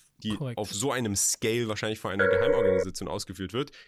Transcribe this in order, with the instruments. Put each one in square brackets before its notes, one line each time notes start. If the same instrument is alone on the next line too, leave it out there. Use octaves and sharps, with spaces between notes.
[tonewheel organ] A#4 B4 C#5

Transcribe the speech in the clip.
die Korrekt. auf so einem Scale wahrscheinlich von einer Geheimorganisation ausgeführt wird.